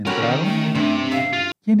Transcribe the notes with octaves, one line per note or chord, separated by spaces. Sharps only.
C#4 F#4 G4 A4 A#4 B5
D#3
A3
G2 C3 E5
E5 F5
F4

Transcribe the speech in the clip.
entrado. ¿Quién